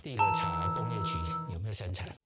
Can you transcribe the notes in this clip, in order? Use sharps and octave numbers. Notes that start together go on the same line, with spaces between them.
D#3 E3 A5 A#5 E6